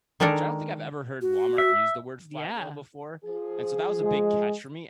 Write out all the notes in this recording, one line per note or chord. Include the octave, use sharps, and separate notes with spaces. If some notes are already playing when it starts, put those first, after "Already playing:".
D#3 G#3 D4 A4 A#4 D5
F#4
E5
F3 G#4
G#3